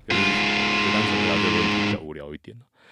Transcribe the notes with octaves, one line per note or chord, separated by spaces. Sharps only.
G#2 F4